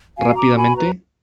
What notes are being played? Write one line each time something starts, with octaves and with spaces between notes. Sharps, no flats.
F#4 F5 G#5
A#5 D6
F#4
G#5 B5
B4 A#5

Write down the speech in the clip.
rápidamente.